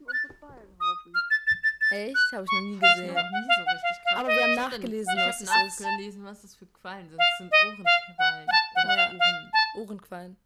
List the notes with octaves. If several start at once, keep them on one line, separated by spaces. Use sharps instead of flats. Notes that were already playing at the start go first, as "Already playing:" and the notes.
F#6
A6
D#6
F6
A6
A6
A6
A6
F#6
C#6
F5
F5
F#5
F5
F#5
F5
F5
D#5
F#5
F5
A5
A5
F5
D#5
F5
F#5
F#5
A5
F#5
F#5
F5
F5
A5